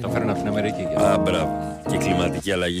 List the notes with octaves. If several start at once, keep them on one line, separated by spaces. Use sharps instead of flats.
F2 C#3 A#3 D#5
D#5
F5
D#5
F5
D#5
D#5
D#2 D#3 G#3 D#4
D#5
F5
C#2 C#3 A#3 D#4 D#5
D#5
F5
C#5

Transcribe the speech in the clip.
Το φέρνω από την Αμερική για αυτό. Α, μπράβο. Και κλιματική αλλαγή.